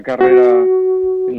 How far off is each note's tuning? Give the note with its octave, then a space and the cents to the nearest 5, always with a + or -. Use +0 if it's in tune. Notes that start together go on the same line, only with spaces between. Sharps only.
F#4 +15